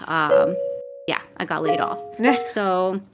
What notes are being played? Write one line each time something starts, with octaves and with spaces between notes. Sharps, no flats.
B4 C#5
G#4 F5
A#4 F#5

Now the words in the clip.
um, yeah, I got laid off. So